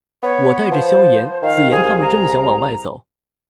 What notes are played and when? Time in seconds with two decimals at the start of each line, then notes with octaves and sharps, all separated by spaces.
0.23 B3 C#5
0.71 F3 C5
1.42 D#3 F5
1.71 C2 G#4
2.02 A#5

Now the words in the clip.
我带着萧炎、紫妍他们正想往外走，